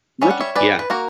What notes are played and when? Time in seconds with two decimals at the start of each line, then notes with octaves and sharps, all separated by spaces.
0.22 G3 C#4 E5
0.31 F#5
0.40 C#5 E5
0.55 E3 B4 D5
0.79 B4
0.90 A#3 F#4 A#4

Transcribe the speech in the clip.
rookie. Yeah,